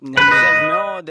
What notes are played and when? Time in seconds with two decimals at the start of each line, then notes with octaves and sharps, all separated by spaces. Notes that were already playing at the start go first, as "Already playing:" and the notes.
0.17 B4
0.31 D#5